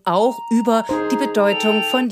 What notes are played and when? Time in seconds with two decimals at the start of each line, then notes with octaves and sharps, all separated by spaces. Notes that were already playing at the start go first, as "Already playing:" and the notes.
0.12 A#5
0.89 D#4 G#4 C5
1.50 A4 G5 F7